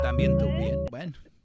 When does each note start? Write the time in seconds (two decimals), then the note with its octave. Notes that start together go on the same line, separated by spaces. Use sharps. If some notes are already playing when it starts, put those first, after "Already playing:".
Already playing: D2 C#5
0.18 C#3 E3 G3